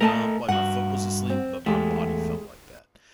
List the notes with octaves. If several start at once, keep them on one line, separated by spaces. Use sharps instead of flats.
A3 A4 A#4 D#5 G#5 A5
G2 F#4 F#5
C4
E2 G#3 A3 G4